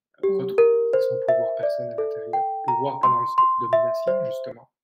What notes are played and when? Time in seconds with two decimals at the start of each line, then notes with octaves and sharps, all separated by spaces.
0.23 G4
0.58 A#4
0.93 C5
1.29 E5
1.63 D5
1.98 A4
2.33 G5
2.68 A#5
3.03 C6
3.38 C6
3.73 E5
4.07 C5